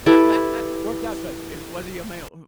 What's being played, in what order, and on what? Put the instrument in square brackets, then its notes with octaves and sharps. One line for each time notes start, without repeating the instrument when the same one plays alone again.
[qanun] E4 G4 A4 B4